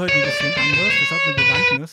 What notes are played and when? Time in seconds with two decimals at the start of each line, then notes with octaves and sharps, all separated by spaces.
0.09 C#5
0.25 D5
0.41 D5
0.57 C5
0.74 C5
0.90 C#5
1.38 B4
1.55 B4